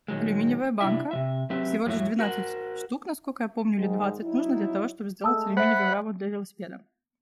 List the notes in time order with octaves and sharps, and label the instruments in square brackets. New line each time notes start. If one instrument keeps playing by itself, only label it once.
[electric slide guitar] A#2 D#3 F#3 G#3
C3 D4 E4 E5
C3 F3 E5
F#3 C4 G4 B4 E5
F2 A2 F#3 A#3 F#4 E5
F#4 A#4 C5 F#5
[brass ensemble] G#2 D#3 G#3
F#3 D#4 E4
[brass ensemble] G#3 A3 [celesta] A5 D#6 E6
[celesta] C5 E5 [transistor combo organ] F#5 B5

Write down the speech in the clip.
алюминиевая банка, всего лишь 12 штук, насколько я помню, или 20 нужно для того, чтобы сделать алюминиевую раму для велосипеда.